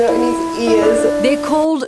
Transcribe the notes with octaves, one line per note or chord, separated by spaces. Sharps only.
E4
E4
D4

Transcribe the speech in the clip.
they're in his ears. They're called